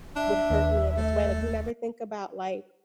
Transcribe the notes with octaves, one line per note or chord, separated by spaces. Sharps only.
D4 E5
D#2
A3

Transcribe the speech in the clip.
would hurt me in this way." Like we never think about like